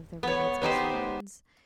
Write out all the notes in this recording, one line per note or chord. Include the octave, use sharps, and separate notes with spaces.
B3 C#5
B3 D#4 G4 C5